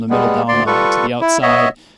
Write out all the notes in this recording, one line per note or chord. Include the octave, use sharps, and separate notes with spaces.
G3 G#3 B3
D2 D5 C6
G3 F4 A4 B4 C#6
E4
B3 C#5 D#5 E5